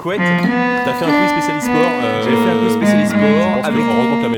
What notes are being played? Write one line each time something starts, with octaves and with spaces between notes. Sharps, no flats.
F3
B3
D4
B3
A#3
G#3
G#3
A#3